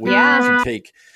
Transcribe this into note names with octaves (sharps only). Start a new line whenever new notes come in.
B3 B4
B3 B4